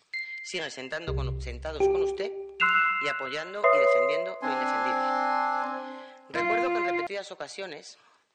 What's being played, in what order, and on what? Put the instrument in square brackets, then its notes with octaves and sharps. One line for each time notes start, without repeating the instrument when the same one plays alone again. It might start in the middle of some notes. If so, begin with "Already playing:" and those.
[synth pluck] C7
C2
G4
[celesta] C6 E6 F#6 C7 E7 F7
B4 C#5 E5 C6 D#6 C7
[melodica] C4 D4 G#5 C6
[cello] F4